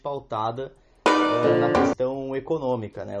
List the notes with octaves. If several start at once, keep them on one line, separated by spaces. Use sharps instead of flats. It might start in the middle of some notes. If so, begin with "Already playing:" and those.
D#4 A#4 B4 D5
D3 F3
F2 B3 C#4 G4 A#4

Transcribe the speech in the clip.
pautada uh, na questão econômica, né?